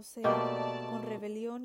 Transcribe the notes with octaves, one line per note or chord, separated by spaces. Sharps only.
B2 A3 A#3 G4 D5 D#5 A5